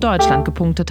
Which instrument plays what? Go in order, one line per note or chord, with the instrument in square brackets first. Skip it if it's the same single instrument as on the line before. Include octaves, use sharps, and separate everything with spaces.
[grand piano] A3 G4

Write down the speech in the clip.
Deutschland gepunktet